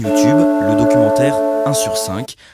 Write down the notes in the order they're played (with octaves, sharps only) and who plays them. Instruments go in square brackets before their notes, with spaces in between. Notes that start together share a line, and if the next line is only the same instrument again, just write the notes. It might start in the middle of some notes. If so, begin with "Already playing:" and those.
[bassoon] A3 [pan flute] D4 [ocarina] C#5